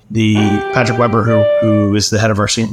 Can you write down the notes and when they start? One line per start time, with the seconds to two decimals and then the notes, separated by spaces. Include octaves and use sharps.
0.35 G4
1.27 D5